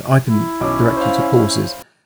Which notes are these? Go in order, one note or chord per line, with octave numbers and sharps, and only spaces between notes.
E4
B1 C#4 D#5 D6
C5 F5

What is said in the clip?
I can direct you to courses,